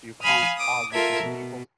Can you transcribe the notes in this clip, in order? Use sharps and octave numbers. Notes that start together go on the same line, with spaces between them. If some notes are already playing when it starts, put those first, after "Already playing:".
F5 G#5 B5 D#6 F6
D6 D#6
F4 A4 A#4 E5 G#6
B2